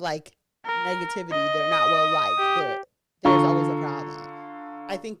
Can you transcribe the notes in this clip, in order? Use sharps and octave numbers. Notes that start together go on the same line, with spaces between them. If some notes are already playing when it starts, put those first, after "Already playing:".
A#4
D#5
D#6
G4
D3 F4 A4 A#5 C#6 G7